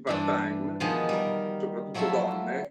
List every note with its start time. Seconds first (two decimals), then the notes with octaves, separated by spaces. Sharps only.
0.07 G2 E3 D4
0.80 B2 D#3 F3 G#3 B3
1.09 G3 A#4
1.94 F3 F#3 A3 E4 F4 E5